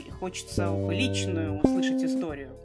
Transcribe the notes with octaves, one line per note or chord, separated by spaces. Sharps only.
G2
C4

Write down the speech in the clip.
хочется личную услышать историю.